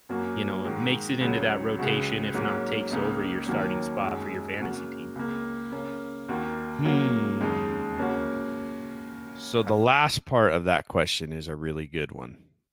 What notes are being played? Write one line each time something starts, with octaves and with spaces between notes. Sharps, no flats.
F#2 F#3 A#3 F#4
G#2 D#3 G#3
C#2 C#3 F#3
C#2 C#3 G#3 F#4
G#2 F#3 A#3 C#4
C#2 C#3 A#3 D#4
D#2 D#3 F#3 A#3 C#4
F#2 D#3 G#3 F#4
C#3 A#3 F#4
C#2 C#3 A#3
C#3 A#3 C#4
D#2 D#3 A#3 F#4
C#3 F#3 A#3
D#2 C#3 G#3 D#4
C#3 A#3 C#4 F#4